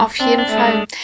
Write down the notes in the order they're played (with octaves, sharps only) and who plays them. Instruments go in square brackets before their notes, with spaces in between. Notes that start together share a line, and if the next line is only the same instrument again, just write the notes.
[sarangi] C4 [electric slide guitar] D4
[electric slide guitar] D4
[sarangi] A3
[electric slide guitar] G#3